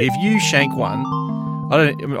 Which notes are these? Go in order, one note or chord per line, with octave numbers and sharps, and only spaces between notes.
G3 G5
D#3
A5
D#3
C4 A5
D#3
A#5
C4
D6
D#3 C6
A3
D#3
D#3
D#3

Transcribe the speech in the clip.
Yeah. If you shank one, I don't.